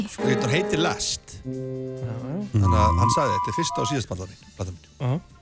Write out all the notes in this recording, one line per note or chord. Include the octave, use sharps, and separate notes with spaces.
G3 G#3 A#3 C4 G#4
C3
B5 C6 D6
F5 B5 D#6